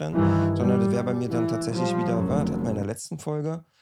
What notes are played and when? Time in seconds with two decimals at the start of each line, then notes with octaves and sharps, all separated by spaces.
0.16 G2 D#3 E3
0.57 G3
1.31 E3
1.69 F3 G3
2.21 F1 F#2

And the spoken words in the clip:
rennen, sondern das wäre bei mir dann tatsächlich wieder, was hatten wir in der letzten Folge,